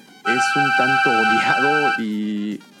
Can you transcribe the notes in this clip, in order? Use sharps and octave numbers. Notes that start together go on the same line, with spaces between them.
G5 E6 F#6 G6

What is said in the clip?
es un tanto odiado y